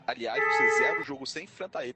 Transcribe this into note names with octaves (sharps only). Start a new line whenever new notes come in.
G#4 A4 B6